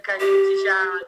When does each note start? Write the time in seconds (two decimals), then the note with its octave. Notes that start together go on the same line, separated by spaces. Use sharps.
0.20 G4